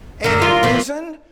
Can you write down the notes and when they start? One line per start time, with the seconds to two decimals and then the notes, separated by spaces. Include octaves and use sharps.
0.24 F#2 D3 A#4
0.42 F4
0.63 E3 F3 B3